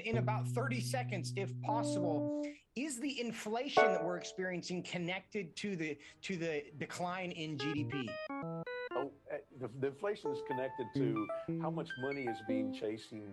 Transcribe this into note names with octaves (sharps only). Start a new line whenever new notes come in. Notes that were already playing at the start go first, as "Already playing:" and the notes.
B2
D4
A4 D5 E5 F#5 C#6
G#4
A#2
G4
D#5
C#4
E3
B4
F4
A4
A5
C#3
D6
E5
E3
G6
C#7
G5
C4